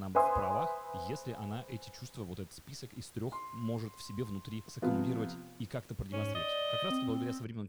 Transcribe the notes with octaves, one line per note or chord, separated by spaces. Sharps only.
B4 C5 E5 G#5 C6 D#6
C6
C3 F3 B3 F4
G#2 C#4
D5 D#5
C4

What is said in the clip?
нам в правах, если она эти чувства, вот этот список из трех может в себе внутри саккумулировать и как-то продемонстрировать. Как раз-таки благодаря современным